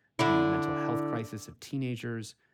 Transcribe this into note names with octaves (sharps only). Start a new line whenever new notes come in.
D3 D4 E4